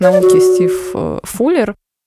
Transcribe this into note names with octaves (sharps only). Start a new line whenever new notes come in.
C#5
D5
F#4